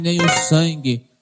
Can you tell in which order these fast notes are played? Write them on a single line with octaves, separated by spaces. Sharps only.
C5 D#5 F#5 F5 A#5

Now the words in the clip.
nem o sangue,